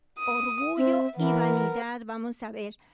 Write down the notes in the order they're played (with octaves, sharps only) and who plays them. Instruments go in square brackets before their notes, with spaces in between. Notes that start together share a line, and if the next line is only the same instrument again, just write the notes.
[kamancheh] D#6
[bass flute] C4 [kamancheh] E5
[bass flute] E3 [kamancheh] B3 A#4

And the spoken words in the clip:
orgullo y vanidad, vamos a ver,